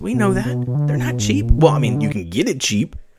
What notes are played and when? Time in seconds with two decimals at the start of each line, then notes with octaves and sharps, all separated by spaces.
0.14 B2
0.45 B2
0.67 B2
0.75 D3
0.97 B2
1.20 G#2
1.43 A#2
1.58 D#3
1.65 D3
1.86 B2
1.96 D3